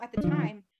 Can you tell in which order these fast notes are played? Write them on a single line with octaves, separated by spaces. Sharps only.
G#3 D4 F3 D#3